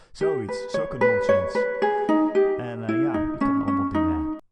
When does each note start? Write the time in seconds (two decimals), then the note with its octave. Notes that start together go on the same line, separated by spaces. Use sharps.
0.21 G4
0.48 B4
0.74 C#5
1.01 B4
1.29 C#5
1.55 B4
1.82 G#4
2.09 D#4
2.35 G4
2.89 E4
3.14 D#4
3.41 C#4
3.68 C#4
3.95 D#4